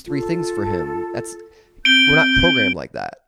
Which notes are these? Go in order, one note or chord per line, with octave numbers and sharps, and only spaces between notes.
F4 A4
C4 G6 D7 G7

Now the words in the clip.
three things for him. That's we're not programmed like that.